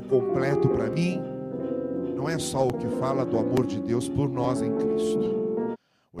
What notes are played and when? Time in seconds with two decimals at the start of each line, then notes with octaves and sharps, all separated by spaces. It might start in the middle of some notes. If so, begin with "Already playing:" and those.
Already playing: C2 B2
0.09 G4
0.20 F#4
0.29 F2 D3 F3 F4
0.40 G#4
0.49 G4
0.59 F#4
0.70 C#2 B2 C4
1.11 C2 C3 D#3
1.51 F#2 C#3 E3 B3
1.60 C4
1.69 B3
1.91 F#2 D3 F3
2.32 D#2 D#3
2.73 F2 D3 F3 A#3
2.83 B3
2.92 C4
3.04 C#4
3.13 F2 D3 F3 D4
3.23 C#4
3.34 B3
3.44 C4
3.53 G2 E3 C#4
3.94 D#2 C#3 F3
4.35 D#2 D#3 C#4
4.55 A3
4.75 D2 D3 F3 A3
5.16 C2 A#2 F3
5.57 B2 A#3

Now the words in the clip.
completo, para mim, não é só o que fala do amor de Deus por nós em Cristo. O